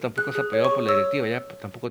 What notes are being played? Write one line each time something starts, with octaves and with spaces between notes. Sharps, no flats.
G#4 F#6
G#4
C#5
C#6
G#4
C#5 E6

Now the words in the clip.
tampoco es apoyado por la directiva, ya tampoco